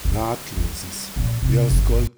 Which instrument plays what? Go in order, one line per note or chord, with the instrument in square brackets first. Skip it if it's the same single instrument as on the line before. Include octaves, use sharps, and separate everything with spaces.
[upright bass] D3
G3
A#2
C3
G1